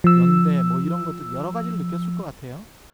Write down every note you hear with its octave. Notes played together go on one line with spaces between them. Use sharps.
F3 E6